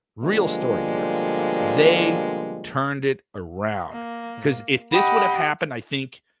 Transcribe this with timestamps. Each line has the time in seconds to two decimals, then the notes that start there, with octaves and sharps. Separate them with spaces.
0.23 B2 D3 F3 G3 G#3 A#3
3.92 A#3
4.92 G4 D#5 F#5 B5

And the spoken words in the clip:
Real story here. They turned it around. Because mm. if this would have happened, I think